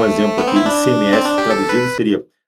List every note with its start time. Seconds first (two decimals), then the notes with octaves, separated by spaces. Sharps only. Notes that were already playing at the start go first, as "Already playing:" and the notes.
Already playing: A3
0.38 B3
0.47 C4
0.56 E4
0.66 D4
1.13 C4
1.26 D4
1.38 G4
1.50 A4
1.69 B4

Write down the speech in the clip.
um exemplo aqui, ICMS traduzido seria